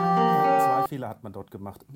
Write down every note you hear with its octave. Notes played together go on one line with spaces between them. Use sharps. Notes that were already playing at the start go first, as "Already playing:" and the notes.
Already playing: F3 G4
A#3
C#4